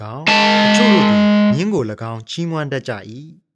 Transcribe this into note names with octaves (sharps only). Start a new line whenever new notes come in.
G#3 A5